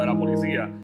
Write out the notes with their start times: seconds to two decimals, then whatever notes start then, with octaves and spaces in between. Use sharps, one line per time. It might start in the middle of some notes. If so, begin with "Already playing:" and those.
Already playing: G#2 E3 G#3
0.23 A#4